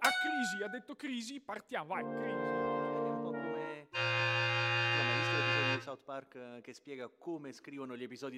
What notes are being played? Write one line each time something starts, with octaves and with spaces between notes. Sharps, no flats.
F#5
D3 A#3 F4 G4 C5
C#4 E4 A#4
A#2 F4 C5 G#5 A#5